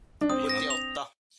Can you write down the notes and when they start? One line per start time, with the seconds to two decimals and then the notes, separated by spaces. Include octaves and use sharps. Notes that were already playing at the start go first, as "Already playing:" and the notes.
0.21 D4
0.30 C4 D#6
0.49 A#6
0.70 F7